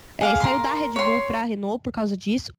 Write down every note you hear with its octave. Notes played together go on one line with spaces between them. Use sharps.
G#4 F5 D6
A#4 C6
C#5 C6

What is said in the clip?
É, saiu da Red Bull para a Renault por causa disso.